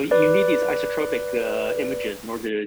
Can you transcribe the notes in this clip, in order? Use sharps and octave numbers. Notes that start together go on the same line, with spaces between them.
B4 D5